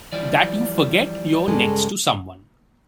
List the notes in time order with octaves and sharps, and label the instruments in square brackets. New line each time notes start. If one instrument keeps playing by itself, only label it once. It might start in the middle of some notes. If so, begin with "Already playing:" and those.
[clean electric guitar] E3 F3 G3 [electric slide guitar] D5
[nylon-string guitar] G2 G#3 [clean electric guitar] C#3 [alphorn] A4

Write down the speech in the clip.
that you forget you're next to someone.